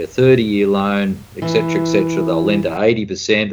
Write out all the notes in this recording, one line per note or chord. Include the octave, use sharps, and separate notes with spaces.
E3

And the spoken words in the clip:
a 30 year loan, etc., etc. They'll lend to 80%